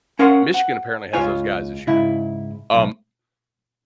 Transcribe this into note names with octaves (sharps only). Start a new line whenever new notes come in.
C#4 A#4 F5 F#5 C6
F#5
C#2 F4 C#5 G#5
G#2 C#3 E4
B1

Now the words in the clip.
Michigan apparently has those guys this year. Um,